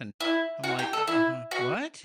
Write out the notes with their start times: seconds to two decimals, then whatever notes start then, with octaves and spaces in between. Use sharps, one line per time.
0.20 E4
0.64 F#4
0.79 G4
0.93 A4
1.07 E4
1.51 F#4